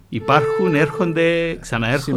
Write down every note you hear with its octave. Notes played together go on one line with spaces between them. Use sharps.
A4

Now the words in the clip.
υπάρχουν, έρχονται, ξαναέρχονται.